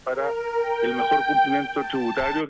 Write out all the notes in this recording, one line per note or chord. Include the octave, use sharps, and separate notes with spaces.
A#4
G5
A5